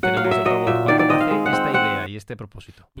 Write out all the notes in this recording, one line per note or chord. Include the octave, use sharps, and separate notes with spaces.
F#3 F#5
F5
F#3
E5
F#3 D#5
A#2 E5
D#3 D5
D5
C4 D#5
F5
G#3
F#5
C4
C4 F#5